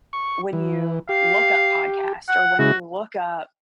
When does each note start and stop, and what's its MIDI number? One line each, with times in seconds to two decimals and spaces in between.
0.13 0.41 85
0.53 0.99 52
1.09 2.13 67
1.09 1.90 77
2.28 2.54 78
2.59 2.71 49
2.59 2.71 56
2.59 2.71 64
2.59 2.76 66